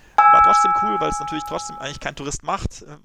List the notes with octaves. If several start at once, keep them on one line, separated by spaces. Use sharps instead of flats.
G#5 E6